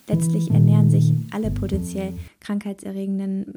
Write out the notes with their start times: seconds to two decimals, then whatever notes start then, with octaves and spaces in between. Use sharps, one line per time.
0.13 E3
0.50 A#2 D#3 A3
1.44 G1
1.73 F2